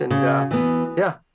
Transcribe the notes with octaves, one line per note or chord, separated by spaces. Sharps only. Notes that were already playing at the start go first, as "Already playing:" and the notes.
Already playing: F#4
C#3
E3 B3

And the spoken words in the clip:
And uh, yeah,